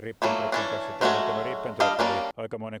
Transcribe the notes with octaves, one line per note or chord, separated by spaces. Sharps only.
E3 F#3 A3 A#3
E3 C#4 D4
F#3 G#3 A3 C#4 F#4
G3 D4 D#5 F5
G3 A#3 C#4 D4